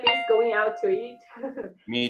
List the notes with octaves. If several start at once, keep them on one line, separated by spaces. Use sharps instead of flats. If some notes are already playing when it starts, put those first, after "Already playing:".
F5 A#5